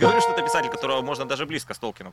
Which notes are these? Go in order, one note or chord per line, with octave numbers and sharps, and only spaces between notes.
A#4 F5 F#5 A5 A#5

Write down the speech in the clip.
говорю, что это писатель, которого можно даже близко с Толкином